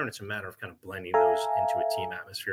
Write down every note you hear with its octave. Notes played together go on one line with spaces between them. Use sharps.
A4 E5 F5 G#5 A#5